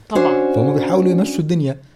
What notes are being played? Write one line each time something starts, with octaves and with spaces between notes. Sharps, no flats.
C#4 D4 F#4 C5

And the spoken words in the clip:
طبعا. فهم بيحاولوا يمشوا الدنيا.